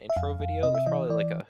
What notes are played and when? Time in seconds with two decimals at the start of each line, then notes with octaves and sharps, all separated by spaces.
0.10 E5
0.17 F2 F5
0.40 F2
0.63 C3 D#5
0.75 E5
0.86 E3 D#5
1.10 E3 D5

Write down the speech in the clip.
intro video. There's probably like a